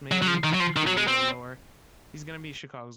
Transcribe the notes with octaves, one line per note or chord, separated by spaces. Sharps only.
F#3
F#3
F3
D#3
F#3
F3
D#3
F#3
G#3
C4